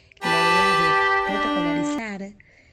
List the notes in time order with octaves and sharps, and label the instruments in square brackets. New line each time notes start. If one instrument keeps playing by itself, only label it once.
[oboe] G4 [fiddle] B4 A5
[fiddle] D4